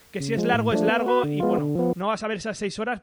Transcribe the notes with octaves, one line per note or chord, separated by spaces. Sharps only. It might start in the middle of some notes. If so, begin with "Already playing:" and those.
C#3
F3 G#3
A2
F3 A3 D4
B3
F#4 B4
D3
G#3 B3 F4
D3
F3 B3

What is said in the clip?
que si es largo es largo y bueno, no vas a ver esas seis horas,